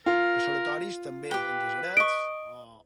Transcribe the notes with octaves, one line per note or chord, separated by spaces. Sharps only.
F4 A#4
G4 B4 G5
D#5 C#6 D7